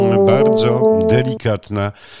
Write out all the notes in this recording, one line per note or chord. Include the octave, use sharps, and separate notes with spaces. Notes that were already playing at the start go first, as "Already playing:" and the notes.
Already playing: G3
A3
A3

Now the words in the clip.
bardzo bardzo delikatna